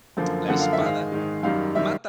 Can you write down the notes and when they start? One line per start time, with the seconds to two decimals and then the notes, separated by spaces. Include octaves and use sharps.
0.17 F#2 D3 F3 A#3
0.48 F#2 D3 F3 A#3 F#5
0.61 F5
0.73 E5
0.80 G#2 D#3 G#3
0.85 F5
1.12 G#2 D#3 G#3
1.43 F#2 D#3 G3 F5
1.75 D#3 G3 E5